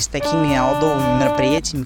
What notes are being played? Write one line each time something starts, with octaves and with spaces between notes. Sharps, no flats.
D4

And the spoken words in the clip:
с такими алдовыми мероприятиями,